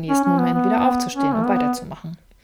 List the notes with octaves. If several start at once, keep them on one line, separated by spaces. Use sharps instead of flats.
C#4
C#4
B3
B3
C#4
A3
B3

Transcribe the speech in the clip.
nächsten Moment wieder aufzustehen und weiterzumachen.